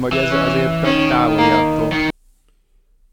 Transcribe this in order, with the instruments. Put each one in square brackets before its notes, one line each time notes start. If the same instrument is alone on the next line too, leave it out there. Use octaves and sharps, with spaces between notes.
[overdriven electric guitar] E3
[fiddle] C#4
[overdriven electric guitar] D#3 [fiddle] C#4
[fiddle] A#3
[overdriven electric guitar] D#3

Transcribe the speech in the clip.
vagy ez azért távoli attól?